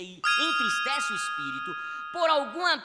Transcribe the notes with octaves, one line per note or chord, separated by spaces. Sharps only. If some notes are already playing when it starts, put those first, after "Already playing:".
D#6 F6 G#6 D#7